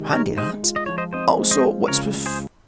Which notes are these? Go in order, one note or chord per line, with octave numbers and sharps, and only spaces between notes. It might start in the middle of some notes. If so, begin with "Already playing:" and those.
Already playing: C3 D#3 G#3
D#4 A#4 C#5
G#3 C5 D#5
F4
D#5
F3 C#5
C5 D#5
C4 C5 D#5
G#3
C5 D#5
F4
C#3 A#4 C#5
C#2
G#4 C5